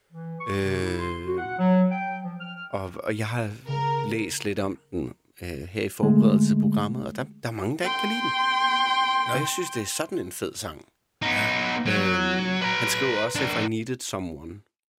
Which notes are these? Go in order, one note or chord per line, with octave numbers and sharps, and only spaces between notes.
E3
C#6
C3
E4
C6
F#4
F#5
F#3
G5
F3
F6
C#3 A#4
D3 G#3 A3
G5 C6
B3 D#4
F#3
B4 A#5
D4 A#4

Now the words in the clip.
Øh, og, og jeg har læst lidt om den øh, her i forberedelse til programmet, og der, der er mange, der ikke kan lide den. Nå. Og jeg synes, det er sådan en fed sang. Ja. Øhm, han skriver også, If I Needed Someone,